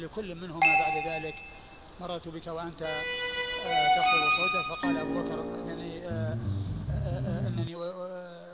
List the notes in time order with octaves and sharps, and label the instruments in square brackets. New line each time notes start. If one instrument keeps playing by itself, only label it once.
[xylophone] G5 D#7 E7
[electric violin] B4
F#5
D#6
[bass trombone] A#1 [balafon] C#4
[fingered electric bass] A2
A#2
G2
G#1
C#2
C3
G3
A#2